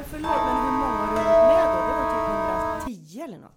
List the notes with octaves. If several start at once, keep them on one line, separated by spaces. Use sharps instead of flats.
A3 D#4 E4 A5
E5